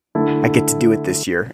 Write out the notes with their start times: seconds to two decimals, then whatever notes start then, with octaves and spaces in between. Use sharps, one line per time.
0.15 D3 A3 E4 A4